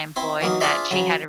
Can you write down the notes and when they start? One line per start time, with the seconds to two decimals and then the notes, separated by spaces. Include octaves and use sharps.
0.16 C4 E4 C6
0.41 E3 F#3 A#3 D#4
0.60 D4 F4 G#4 C5 D5 E5
0.91 C#3 F#3